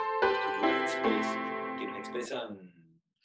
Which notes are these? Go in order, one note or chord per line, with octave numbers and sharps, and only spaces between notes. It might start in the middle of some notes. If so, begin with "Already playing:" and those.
Already playing: A4 C5
G4 B4
C4 E4
A3 C4